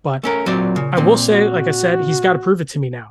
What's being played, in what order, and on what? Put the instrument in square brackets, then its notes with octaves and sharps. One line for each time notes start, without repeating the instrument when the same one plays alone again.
[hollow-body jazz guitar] A3 C#4 A#4
[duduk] A#2 [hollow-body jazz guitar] F#3 C4 D5
[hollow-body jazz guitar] C#3
[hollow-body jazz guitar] A#2 C4 [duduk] F3
[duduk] F#4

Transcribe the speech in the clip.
But I will say, like I said, he's got to prove it to me now.